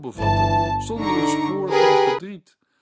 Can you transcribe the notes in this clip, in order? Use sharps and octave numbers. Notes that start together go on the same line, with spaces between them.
G1 E3 A5
D3 D#4 A#5 C#6
G4 G#4 A#4 B4